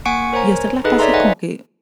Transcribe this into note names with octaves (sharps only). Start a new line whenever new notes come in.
A#3 F#5 G#5 C#6 C#7 D7
A#4 C5 C#5 G#5 A#5
D#4 G#4 A4 B4 D#5 F5
B4 C#5 D5 E5 A#5 C6
D#5 F5 F#5 G#5